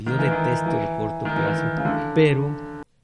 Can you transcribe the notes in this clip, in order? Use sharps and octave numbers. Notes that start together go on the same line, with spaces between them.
D#3
E3
D#3
E3
D#3
E3
D#3
C#3
D3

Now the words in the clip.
Yo detesto el corto plazo, pero